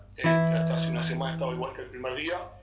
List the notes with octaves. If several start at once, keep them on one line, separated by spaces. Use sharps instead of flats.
E3 E4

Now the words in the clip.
Este, hasta hace una semana estaba igual que el primer día.